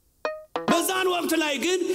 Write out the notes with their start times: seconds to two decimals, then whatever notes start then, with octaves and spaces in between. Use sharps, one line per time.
0.25 D#5
0.56 E3
0.68 G#3 F4